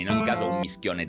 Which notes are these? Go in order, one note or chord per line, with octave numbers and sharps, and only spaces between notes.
A3
A3
F3